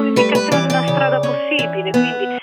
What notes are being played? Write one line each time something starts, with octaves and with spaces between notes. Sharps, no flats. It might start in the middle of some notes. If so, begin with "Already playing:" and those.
Already playing: A3
G3 B4
B4
E3 D5
D5
C#3
C#4
E3
B3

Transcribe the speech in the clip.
un'indicazione di una strada possibile, quindi